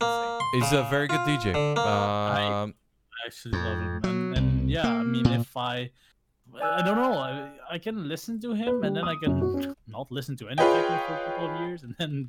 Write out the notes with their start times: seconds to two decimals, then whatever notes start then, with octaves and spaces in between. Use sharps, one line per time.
0.01 A#3
0.40 C6
0.61 C#3
1.09 F4
1.54 D3
1.76 A#3
3.53 F2
4.04 F#3
4.36 C2
4.84 A#3
5.25 A#2
6.60 D5 G#5 E6 F#6
8.67 B4
8.83 G3
9.03 D#6
9.26 F#2
9.41 F#4
9.54 C#4
10.58 F4 G#4 B4 C#5 D#5 G5